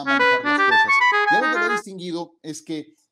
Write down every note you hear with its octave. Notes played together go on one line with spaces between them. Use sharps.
C#4
B4
D4
G4
A5
C#6
B5
G#4
G#5
D#4
F4
G#4